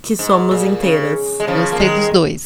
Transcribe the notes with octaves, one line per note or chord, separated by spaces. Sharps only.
G#2
A#2
C#3
G#3
C#3 F3
A#3
D#3 G#3